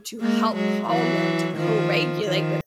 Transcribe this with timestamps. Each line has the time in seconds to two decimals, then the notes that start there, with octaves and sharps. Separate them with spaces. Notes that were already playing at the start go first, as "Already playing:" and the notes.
0.21 G#3 A#3
0.55 F#3 G#3
0.88 E3 F#3
1.56 D#3 F3
2.23 D#3 F3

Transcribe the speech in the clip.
to help calm them, to co regulate with